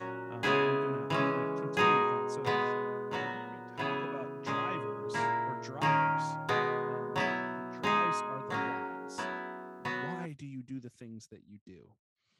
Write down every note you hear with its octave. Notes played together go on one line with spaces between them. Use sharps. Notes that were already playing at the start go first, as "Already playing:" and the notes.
Already playing: A#2 F#3 C#4 F#4
C#3 G#3 B3 E4 G#4
E3 G#3 C#4
B2 G#3 D#4 G#4
B2 G#3 B3
A#2 F#3 B3 F#4
C#3 E3 B3 E4 G#4
A#2 G#3 C#4 G#4
A#2 A#3 E4
D#3 A#3 C#4
B2 G#3 B3
F#3 B3 E4
G#3 D#4 G#4
F#3 A#3 C#4
F#3 B3 E4
F#3 B3 F#4